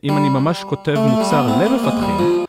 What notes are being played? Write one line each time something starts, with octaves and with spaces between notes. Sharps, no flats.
G3
A3
A3
G3
B3
C4
A#3
G#3
G3
F3